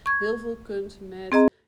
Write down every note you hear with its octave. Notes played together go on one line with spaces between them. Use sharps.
C#6 G#6
C4 G#4 D#5 A#5